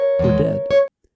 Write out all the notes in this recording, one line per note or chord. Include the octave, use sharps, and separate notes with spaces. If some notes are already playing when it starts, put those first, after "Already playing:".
Already playing: A#4 C#5
E2 D#3 G#3
C#5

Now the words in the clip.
were dead.